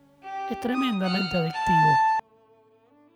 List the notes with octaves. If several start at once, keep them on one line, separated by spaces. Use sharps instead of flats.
G4
D#6
F#5 F6
A5